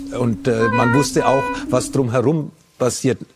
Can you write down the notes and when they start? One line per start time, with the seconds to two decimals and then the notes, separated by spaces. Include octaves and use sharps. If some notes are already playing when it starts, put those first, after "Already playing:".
Already playing: C#4
0.61 B3 C5
0.72 C4 B4
0.83 A#4
0.94 B4
1.19 B4
1.47 C#4
1.58 D4
1.67 D#4
1.76 D4
1.84 C#4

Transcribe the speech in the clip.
Und äh, man wusste auch, was drumherum passiert